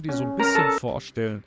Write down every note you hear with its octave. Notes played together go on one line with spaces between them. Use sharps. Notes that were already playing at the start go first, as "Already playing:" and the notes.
C#4
G#4
C#4 A#4 A#5
G#4 A4 A5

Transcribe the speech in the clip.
dir so ein bisschen vorstellen,